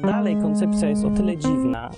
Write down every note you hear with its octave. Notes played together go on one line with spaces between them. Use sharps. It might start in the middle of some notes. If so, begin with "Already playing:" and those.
G3
G#3
C4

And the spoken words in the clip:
dalej koncepcja jest o tyle dziwna,